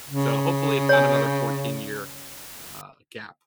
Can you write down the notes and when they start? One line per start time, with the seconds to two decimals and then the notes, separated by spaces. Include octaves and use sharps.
0.10 C#3
0.89 C#5 G#5